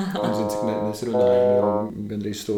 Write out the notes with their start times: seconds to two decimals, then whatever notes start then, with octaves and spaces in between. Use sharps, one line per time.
0.17 G#2
1.14 B2
1.62 G#2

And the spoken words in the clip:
Un, zini, cik mēs runājam jau gandrīz